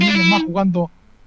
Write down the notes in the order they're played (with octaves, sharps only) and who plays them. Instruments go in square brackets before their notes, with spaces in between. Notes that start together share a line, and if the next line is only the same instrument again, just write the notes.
[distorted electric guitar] F4
D4
E4